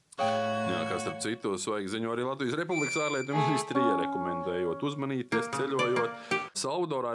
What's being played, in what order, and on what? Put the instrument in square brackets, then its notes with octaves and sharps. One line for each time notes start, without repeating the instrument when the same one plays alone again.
[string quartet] A2 G#6 [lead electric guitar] F#4 [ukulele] G#4 G5 [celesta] C#5 F5
[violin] D7
A3 G#4
[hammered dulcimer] C#4
[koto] A#3
C#3
D5
A#3
G4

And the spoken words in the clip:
Jā, kā starp citu, svaigi ziņo arī Latvijas Republikas ārlietu ministrija, rekomendējot uzmanīties ceļojot. Salvadorā